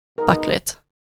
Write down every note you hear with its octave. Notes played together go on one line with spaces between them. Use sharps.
B2 G#3 B3 D#4 A#4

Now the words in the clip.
fackligt